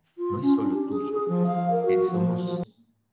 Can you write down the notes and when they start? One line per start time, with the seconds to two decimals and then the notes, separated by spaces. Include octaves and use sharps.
0.18 F4
0.42 C#4
0.62 D4
0.74 G4
0.90 G#4
1.12 G#4
1.28 F3
1.47 F5
1.71 A#4
1.85 F#4
2.10 F3
2.45 F3